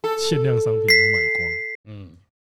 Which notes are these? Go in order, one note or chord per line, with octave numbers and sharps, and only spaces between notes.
A4
B6 C7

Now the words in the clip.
限量商品都买光。嗯，